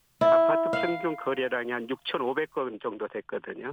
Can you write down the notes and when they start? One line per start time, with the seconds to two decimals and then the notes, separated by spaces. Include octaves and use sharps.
0.21 E4
0.73 F5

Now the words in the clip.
아파트 평균 거래량이 한 6,500건 정도 됐거든요.